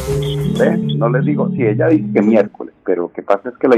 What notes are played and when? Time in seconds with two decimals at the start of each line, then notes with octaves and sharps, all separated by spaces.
0.07 D3 G#4
0.44 F#3 A3
0.83 D3
1.20 F#3 A3
1.58 B2
1.96 G#3
2.22 G#4